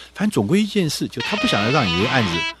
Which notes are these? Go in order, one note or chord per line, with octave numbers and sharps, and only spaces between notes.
A#4 A5
G2 D#5
D#2 A4
B3
D3 F3
E4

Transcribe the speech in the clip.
反正总归一件事，就他不想要让你这个案子